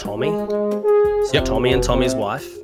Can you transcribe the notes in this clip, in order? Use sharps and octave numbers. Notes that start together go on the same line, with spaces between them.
G#3
G#3
G#4
C3
B2
C3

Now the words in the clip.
Tommy. So Yep. Tommy and Tommy's wife.